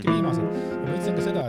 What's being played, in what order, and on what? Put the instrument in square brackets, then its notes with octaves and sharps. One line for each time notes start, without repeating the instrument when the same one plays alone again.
[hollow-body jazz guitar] E3 [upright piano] E4
[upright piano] F3
G#3
C4
F3
F3
G#3
F3